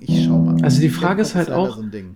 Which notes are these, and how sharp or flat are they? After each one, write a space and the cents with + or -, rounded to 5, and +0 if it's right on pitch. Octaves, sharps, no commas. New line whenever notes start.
E3 +0 G3 +0 B3 +5